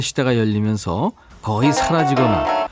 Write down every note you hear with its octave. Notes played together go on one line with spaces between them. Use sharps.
A#3 D#4
A3 C4
F#4 F#5
A3 A#3 D#4 F4
D3 F#3 A3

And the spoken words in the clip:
시대가 열리면서 거의 사라지거나